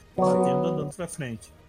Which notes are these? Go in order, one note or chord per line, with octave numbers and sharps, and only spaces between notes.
F#3 B3 C#5